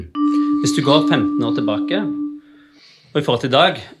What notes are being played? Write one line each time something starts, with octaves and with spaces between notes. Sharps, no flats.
D4
D4